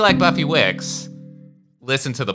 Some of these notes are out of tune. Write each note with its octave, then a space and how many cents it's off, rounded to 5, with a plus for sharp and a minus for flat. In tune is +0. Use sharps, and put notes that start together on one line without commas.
D3 +0 F#3 +15 C4 -35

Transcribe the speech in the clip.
like Buffy Wicks, listen to the